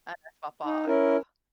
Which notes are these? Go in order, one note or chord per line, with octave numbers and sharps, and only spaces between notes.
D#4
C#4 E4 A#4